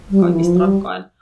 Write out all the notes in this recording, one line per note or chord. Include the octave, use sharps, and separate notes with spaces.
G3
F3
E3
F3
F#3
G3